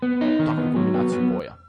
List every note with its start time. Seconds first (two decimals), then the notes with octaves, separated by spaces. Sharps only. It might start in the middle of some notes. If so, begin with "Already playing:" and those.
0.02 B3
0.21 D#4
0.39 D#3
0.58 B3
0.76 F#3
0.95 B3
1.12 B3